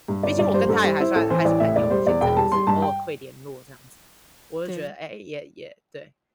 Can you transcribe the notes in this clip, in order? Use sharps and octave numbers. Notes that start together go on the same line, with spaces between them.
G2
G1 D5
G2 D5
G3 C5
G2 A4
G3 C5
E4 C5
A1 A4
E3 C5
A1 D5
A2 E5
E1 D5
G3 C5
E2 D5
E1 G5
G3 A5
G3 C6
G2 A5
G5